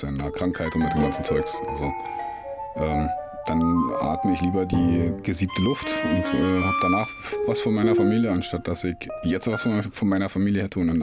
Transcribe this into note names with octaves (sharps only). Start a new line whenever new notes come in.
A4
G6 A6
B5
E3 G5
A#3 C#4 A#4 B4
D#5
A#4
G#5
F4
A5
G5
G#5
F5
C#5
A5
C#5
F#5
F#5
D5
A5
D#6
C6
C#5
G5
G2
C6
D#4
C#4
D6
G#4
F4
F5
D#5
F6